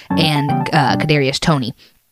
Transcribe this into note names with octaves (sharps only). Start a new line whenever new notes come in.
F#2 D3 F#3 C#4 A5
G5
A5
C#3 E3 G3 B3 G5
A5
G5
B2 G3 D4